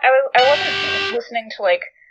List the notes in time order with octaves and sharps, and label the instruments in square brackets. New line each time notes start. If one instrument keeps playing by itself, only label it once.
[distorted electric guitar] G4 F#5